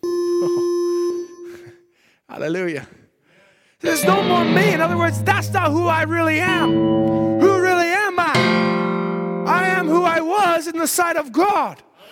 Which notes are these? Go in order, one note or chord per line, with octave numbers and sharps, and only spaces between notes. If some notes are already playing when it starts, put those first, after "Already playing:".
F4
D5
F3 F#3
A#3 G#4
E3 F#3
G#2
D#2 A2 E4 B5
F3 G3 A3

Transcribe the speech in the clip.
Oh, hallelujah. There's no more me. In other words, that's not who I really am. Who really am I? I am who I was in the sight of God.